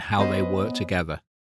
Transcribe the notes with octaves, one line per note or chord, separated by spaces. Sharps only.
B3 C#4 B4 C5 D#5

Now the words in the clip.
how they work together.